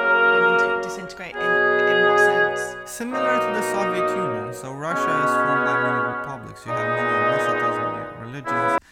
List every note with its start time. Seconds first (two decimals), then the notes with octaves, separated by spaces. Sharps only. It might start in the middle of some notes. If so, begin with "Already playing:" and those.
Already playing: C#3 F#3 A#3 A#4
1.34 B2 F#3 B3 G#4
3.11 B2 F#3 A#3 D#4
4.90 B2 G#3 B3 C#4
6.68 A#2 G#3 B3 D#4
8.46 C#3 E3 B3 E4